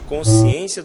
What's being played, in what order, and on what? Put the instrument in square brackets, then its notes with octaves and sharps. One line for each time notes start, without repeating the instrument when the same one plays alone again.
[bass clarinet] A2